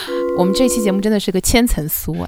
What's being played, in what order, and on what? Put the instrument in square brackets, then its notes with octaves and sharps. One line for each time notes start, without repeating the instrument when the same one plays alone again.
[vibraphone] C#4 F4 B4 C6